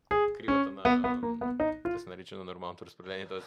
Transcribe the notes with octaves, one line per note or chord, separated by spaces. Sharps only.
G#4
C#4
B3
B3
A#3
B3
D#4
F4